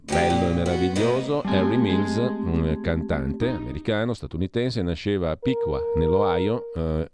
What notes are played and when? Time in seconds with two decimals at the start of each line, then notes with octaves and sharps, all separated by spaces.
0.08 D2 B2 D#4 F4 G4
0.30 A#2
0.66 B3 F#4
0.95 G#2 B2 A#3 B3 D#4 E4
1.45 G3 A3 C4 G4 G#5
1.89 G#3 G#4
3.42 D#4
5.44 A#4